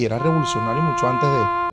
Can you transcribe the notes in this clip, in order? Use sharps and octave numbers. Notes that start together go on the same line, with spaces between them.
F4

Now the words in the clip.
Y era revolucionario mucho antes de,